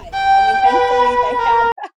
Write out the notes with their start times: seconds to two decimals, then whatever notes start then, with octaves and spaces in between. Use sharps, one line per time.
0.13 G5
0.66 B4
1.38 A#4